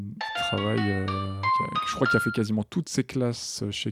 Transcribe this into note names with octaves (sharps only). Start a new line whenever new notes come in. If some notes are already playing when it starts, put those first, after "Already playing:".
A5
F5
C#4
F#4
D5
C6
D#6
F6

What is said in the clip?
qui travaille, euh, qui a- je crois qu'il a fait quasiment toutes ses classes chez